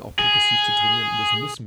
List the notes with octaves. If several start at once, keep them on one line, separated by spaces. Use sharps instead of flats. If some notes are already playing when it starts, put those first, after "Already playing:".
G#4